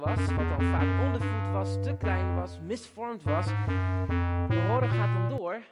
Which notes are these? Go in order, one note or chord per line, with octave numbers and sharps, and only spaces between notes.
G2
F#2
F2
E2
F2
F#2
G2
F2
G2
G#2
F#2
F2
A2
A2
A#2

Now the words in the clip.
was, wat dan vaak ondervoed was, te klein was, misvormd was, de horror gaat dan door,